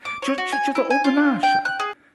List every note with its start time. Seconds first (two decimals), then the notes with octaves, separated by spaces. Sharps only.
0.05 D6
0.22 C#5
0.38 F#4
0.52 G#5
0.75 E4
0.90 G#5
1.04 F4
1.43 G5
1.65 F#6
1.80 G#4